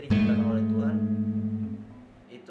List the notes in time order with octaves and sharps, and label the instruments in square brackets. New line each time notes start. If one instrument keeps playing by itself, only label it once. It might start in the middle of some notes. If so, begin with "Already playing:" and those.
[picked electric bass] G#2 G#3 A3